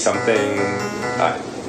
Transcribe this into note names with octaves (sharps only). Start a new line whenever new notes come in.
B2
C#4
B2
G#3
B2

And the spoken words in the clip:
something, uh,